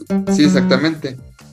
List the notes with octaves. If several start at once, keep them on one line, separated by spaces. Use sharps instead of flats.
G3
G3
F#3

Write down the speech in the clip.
sí, exactamente.